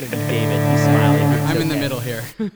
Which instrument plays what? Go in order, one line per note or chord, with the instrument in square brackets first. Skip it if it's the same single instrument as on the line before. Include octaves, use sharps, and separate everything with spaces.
[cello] A2 D3